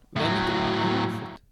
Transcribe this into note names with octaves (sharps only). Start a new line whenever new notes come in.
A2 F#3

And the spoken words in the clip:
והם יטעו, אין מה לעשות.